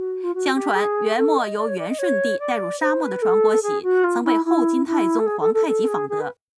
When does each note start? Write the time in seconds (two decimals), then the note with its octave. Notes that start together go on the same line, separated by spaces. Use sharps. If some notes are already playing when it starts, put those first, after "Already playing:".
Already playing: F#4
0.23 F4
0.34 F#4
0.55 G4
0.75 G#4
1.16 A4
1.38 D#5
1.57 D5
1.68 C#5
1.78 D5
1.89 D#5
1.98 C#5
2.39 D5
2.80 C5
3.01 B4
3.22 A4
3.62 G#4
3.83 F#4
4.04 F4
4.24 E4
4.45 E4
4.86 E4
5.19 A4
5.26 G#4
5.40 A4
5.54 A4
5.67 A4
5.88 G#4
6.09 G#4
6.20 B4